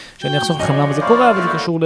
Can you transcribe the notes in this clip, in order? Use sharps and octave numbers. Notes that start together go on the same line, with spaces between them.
F#4 G5
F3 D4 F#4 C#5 D#5 G#5
A#2 E4 C5 D5 F5 C#6
F#3 A3 A#3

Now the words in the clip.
שאני אחסוך לכם למה זה קורה, אבל זה קשור ל...